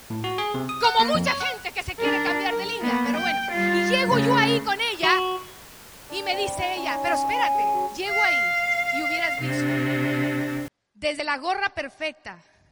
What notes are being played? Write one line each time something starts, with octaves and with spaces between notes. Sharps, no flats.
A2
F#4
G#4
C3
D#6
F#5
A#3
F2
C#5
F#5
D4 A#4
A#4
A#3 B3
G5
G3 F4
C#3 A3
F#4
D4
C4
B5
E4
C#4
D#4
C#4
E6
G#5
G#4
F#3
F5
C3 D4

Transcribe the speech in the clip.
Como mucha gente que se quiere cambiar de línea, pero bueno. Y llego yo ahí con ella y me dice ella, pero espérate, llego ahí y hubieras visto desde la gorra perfecta,